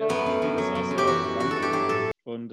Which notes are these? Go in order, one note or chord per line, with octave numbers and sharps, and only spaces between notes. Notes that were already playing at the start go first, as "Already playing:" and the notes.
Already playing: A3
F#2 B3
F#2
F#2
F#3
F#2
F#2
G4
E3 F#4
E3
E3 F#4
A4
G2
G4
F#3 G4
A2 A4